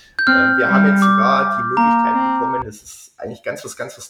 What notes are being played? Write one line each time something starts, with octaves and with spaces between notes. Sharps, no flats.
G6
C4 F6
G3
D6
A#3 A#5
C4